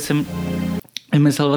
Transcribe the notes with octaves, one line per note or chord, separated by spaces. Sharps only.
F2 D3 F3 G#3 C4 C5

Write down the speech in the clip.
jsem vymyslel